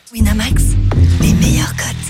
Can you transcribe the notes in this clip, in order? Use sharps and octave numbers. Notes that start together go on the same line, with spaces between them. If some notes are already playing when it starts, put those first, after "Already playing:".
F2
F1 G2
F2
E3 A3
B1